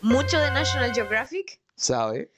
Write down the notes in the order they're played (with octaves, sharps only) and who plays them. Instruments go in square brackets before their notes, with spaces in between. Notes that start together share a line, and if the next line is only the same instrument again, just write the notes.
[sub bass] F#2 [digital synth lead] C5
[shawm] F#5